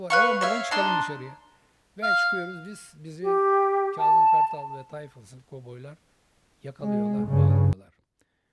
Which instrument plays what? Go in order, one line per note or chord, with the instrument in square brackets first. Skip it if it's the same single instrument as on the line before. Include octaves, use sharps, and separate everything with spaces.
[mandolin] B4 F5 C#6
C#5 E5 F5
D4 D#4 C6
[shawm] F5
[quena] G4
A5
[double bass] G#3
G2 C#3